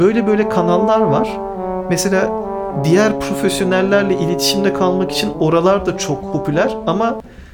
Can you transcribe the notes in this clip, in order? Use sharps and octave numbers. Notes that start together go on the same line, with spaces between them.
G3
A3
G3
F#3
F#3
A3
G3
C#3
B2
C#3
D3
E3
F#3
G3
G3
A3
A3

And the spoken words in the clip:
böyle böyle kanallar var. Mesela diğer profesyonellerle iletişimde kalmak için oralar da çok popüler ama